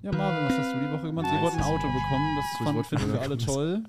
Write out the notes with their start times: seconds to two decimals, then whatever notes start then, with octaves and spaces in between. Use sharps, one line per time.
0.12 D#3 B4 F5
0.50 C4
1.20 F#4 A5
1.58 G1 G#5 B5